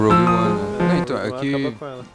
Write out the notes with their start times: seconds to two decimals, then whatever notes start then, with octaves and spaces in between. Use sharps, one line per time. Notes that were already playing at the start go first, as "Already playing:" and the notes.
0.10 F3 E6
0.27 D#6
0.45 G#3
0.80 F3